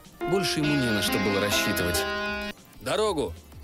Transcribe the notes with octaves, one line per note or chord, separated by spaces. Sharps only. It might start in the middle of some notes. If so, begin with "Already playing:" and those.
F4
G#3
G#3 C4
G#3 E4
G4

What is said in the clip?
Больше ему не на что было рассчитывать. «Дорогу!»–